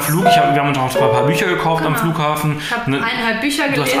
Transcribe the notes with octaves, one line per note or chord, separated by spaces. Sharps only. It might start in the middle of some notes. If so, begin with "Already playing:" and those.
B4 F5
A4 C#5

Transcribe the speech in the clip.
Flug. Ich hab, wir haben uns auch ein paar Bücher gekauft am Genau. Flughafen. Ich habe Ne- eineinhalb Bücher Du hast gelesen.